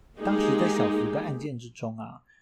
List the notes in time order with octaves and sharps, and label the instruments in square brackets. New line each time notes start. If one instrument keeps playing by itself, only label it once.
[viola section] G#3 A#3 D#4 G4 G#4